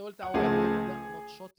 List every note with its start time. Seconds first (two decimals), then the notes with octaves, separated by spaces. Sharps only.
0.23 F#5
0.34 C#2 C#3 F3 A3 G#4 G#5